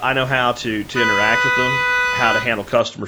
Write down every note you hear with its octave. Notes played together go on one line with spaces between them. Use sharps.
B4 D#6 F#6